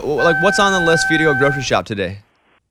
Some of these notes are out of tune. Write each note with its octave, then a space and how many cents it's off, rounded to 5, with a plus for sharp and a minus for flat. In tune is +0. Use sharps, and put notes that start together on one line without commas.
G5 -25